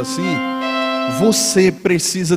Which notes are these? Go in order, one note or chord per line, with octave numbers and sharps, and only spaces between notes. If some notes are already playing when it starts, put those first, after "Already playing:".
Already playing: C4
F5
E5